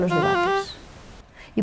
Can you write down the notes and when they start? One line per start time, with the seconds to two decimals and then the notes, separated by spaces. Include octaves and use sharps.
0.11 F4
0.22 G4
0.35 F4
0.46 G4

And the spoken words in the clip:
los debates. Y